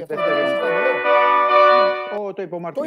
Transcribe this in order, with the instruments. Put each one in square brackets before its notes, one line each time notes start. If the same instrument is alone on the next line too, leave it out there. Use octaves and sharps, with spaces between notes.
[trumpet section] B3 E4 D5
A3 D4 F#4 B4
B3 D4 F#4 D5
B3 F#4 D5